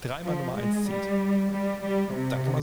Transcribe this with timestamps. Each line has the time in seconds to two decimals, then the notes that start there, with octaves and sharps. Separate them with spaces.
0.24 F3
0.56 G#3
0.89 G3
1.52 G3
1.83 G3
2.15 C3